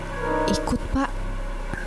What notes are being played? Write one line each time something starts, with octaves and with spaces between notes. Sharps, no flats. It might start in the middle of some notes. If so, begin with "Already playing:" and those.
D4 D#4 A#4 B4 C#5